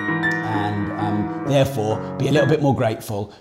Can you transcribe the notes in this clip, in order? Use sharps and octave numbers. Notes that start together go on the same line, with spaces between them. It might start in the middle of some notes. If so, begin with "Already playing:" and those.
Already playing: G#2 A#6
E3
A6
G#2
E3
C#3
F#2
E3 G#6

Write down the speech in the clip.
and um, therefore be a little bit more grateful.